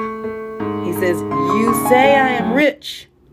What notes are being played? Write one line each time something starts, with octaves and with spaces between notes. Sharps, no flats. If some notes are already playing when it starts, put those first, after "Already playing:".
Already playing: A3 C#6
A3
G#2
G#2
C#3 C6
C#6
D#2 C#6
G#5
A3 G5
F#3